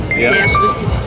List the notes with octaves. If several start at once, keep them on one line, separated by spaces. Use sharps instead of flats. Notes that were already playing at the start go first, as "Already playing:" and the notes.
C7
C#7
G6
C#7
D6